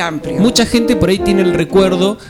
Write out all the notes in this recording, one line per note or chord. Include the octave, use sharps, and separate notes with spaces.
D#3 E3 F#3 B4
D4 D#4 A#4
G3 A3 C4 F4
A#2 D#3 F3 G#3 C4